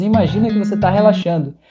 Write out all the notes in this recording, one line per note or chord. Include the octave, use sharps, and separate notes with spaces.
G2
D#1
G#3
F#1
F#3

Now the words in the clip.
e imagina que você está relaxando.